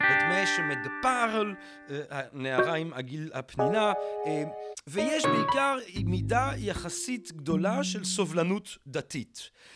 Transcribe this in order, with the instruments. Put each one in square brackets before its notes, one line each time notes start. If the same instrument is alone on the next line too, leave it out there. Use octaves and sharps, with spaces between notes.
[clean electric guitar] D4 G4
[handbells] F#4 D#5 G6
[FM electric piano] G#4 D5 D#5 F#5 G#5
[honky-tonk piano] D#4
[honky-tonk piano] B2 D3 E3 [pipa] C#5
[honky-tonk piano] B5
[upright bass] G#1
F4
F#3